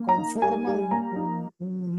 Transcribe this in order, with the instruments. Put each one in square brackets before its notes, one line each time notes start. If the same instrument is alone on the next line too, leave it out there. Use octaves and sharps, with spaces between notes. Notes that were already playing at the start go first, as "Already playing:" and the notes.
Already playing: [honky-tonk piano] A#3
[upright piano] A#5
[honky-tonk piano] D#4
[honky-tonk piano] G3 [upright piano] G#5
[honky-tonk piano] G3
[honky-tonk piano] A#3 [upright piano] A#5
[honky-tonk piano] D#4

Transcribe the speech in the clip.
conforma un,